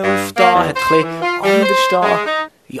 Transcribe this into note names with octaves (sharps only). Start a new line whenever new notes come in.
G2
A#3
E2
C5
E3
F4
G3
C5
G#3
D#4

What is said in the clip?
aufgetan, hat ein bisschen anders da, in